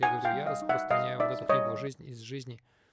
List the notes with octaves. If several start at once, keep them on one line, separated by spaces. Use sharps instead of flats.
D#4 F#5 G#5
F5 G5
G3
D#5 F5
D#4
E5 F#5
G3 D#5 F5
D#4 D5 E5
G3 C#5 D#5